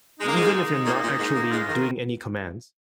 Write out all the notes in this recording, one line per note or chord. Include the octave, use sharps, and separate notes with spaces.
G#3 D#4
A#3
G#2 G#3
A#2 A#3
A#2 A#3
G#2 G#3
A#2 A#3
G#2 G#3 F4
D#3 A#4